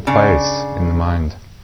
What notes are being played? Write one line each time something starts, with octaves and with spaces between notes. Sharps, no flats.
C#3 D4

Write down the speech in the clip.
place in the mind.